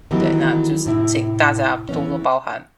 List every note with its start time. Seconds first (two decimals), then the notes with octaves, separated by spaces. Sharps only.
0.11 D#3 E3 F#3 A3 B3 G4
0.86 A2 C3 E4
1.89 E3 B3 C#4